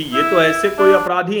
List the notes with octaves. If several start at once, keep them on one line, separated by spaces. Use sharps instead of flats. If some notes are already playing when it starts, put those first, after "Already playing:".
E4
D4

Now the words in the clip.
ये तो ऐसे कोई अपराधी